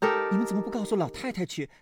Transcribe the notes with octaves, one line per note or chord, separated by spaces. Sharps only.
D#4 G4 A4 A#4